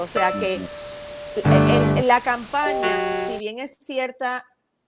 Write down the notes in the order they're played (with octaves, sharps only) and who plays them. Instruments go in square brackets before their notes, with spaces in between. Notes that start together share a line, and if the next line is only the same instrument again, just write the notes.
[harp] D5 E6
[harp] G1 [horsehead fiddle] A3 D4
[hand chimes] G4 D#5 G5
[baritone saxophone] F#3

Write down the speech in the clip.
O sea que la campaña, si bien es cierta,